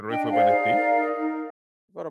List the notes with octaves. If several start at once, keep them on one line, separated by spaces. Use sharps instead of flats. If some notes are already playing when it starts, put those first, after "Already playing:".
D4 D#5 G5
G5
G#4 C5 D5 F5
D#4
A#4
D#4
A#4